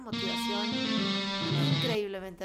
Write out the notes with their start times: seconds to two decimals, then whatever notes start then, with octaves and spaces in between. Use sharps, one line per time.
0.13 A#3
0.73 C4
0.85 A3
0.98 G3
1.41 E3
1.51 D3
1.71 E3